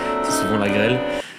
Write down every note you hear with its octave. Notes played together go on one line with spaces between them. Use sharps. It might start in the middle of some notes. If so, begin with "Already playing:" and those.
Already playing: A#2 F#3 A3 C4 D4
C#4 D#4
C#3 F#3 B3 C4 D4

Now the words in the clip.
C'est souvent la grêle.